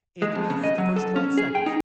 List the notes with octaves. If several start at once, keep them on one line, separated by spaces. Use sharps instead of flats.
G#3
F2
C#3
D#5
F#3
A4
C#4
G#4
G5
D#4